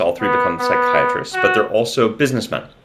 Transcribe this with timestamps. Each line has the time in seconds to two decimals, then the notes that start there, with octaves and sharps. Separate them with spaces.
0.20 B3
0.59 B3
1.33 F#4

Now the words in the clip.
All three become psychiatrists, but they're also businessmen.